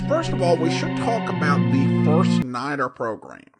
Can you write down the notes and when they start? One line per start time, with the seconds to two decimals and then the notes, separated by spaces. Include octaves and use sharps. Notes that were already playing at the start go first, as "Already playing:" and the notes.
Already playing: C3 F#3 F#5 A#5
0.59 A5 C6
1.26 A#2 F3
1.94 C6 D#6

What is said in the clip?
First of all, we should talk about the First Nighter program.